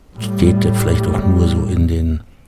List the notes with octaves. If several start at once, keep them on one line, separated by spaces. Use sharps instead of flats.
A2 G3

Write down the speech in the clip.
steht vielleicht auch nur so in den,